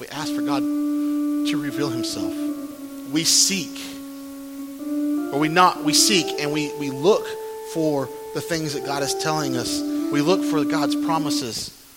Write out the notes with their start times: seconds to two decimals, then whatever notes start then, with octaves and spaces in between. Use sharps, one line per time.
0.16 D4
1.70 E4
2.09 D4
2.19 E4
2.29 D4
2.48 C#4
2.71 C#4
4.79 D4
5.18 F4
5.76 D4
5.94 E4
6.14 G4
6.33 A4
8.64 A4
8.73 G4
8.83 F4
8.92 G4
9.41 E4
9.60 D4
9.80 D4
9.99 E4
10.19 D4
10.57 D4
10.95 D4
11.06 C#4
11.16 D4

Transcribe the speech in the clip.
We ask for God to reveal himself. We seek. or we not we seek and we, we look for the things that God is telling us. We look for God's promises